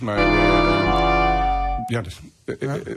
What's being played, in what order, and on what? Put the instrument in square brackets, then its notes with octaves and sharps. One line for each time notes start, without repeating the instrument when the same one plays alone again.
[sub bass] E1 [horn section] C#3 D5 [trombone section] E3 F4 [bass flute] D#4
[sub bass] F#1 [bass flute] F#5